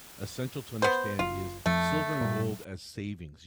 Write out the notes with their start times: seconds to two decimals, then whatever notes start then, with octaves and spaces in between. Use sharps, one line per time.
0.82 B3 C5
1.19 F#1 F4
1.66 F2 F3 A3
2.21 G2 A#2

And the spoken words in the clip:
essential to understand is silver and gold as savings.